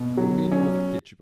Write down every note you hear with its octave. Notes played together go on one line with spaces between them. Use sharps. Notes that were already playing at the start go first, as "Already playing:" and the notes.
Already playing: B2
F#3
C#4